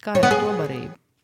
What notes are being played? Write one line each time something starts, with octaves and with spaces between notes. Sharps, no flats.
C#5
B3
G#4